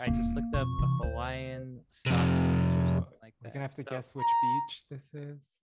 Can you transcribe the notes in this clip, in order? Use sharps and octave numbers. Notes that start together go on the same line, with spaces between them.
D#1 E2 A#3
F2 B2 C#6
C3 E3
D2 C5
F2 C3
A#5